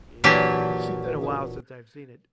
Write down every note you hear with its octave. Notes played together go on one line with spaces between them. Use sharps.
A#2 E3 F#3 D4 G4